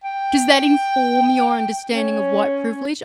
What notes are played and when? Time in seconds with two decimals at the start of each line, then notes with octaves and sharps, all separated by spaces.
0.04 G5
1.91 C#4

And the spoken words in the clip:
does that inform your understanding of white privilege?